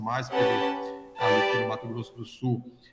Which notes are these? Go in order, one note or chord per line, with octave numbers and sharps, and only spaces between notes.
C#4 G4 B4 F#5 A5
G4 B4 D5 A5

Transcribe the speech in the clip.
mais pelo ali pelo Mato Grosso do Sul